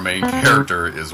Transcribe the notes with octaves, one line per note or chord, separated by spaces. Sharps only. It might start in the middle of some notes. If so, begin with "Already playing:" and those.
B3
C4
C#3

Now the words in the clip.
main character is